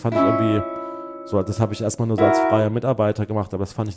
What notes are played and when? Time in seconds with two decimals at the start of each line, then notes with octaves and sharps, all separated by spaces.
0.12 C#4 E4 F4 D#5 E6
2.18 E4 F#4 A#4